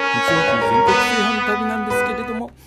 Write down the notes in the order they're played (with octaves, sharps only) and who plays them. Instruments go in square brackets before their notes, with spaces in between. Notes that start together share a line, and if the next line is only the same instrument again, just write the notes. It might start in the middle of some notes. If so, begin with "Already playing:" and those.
Already playing: [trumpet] C#4 [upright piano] A#4
[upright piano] C#5
B4
C#5
A#4
A#4
[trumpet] B3 [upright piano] B4
[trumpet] B3
[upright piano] B4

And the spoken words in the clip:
道の駅全国炊飯の旅なんですけれども、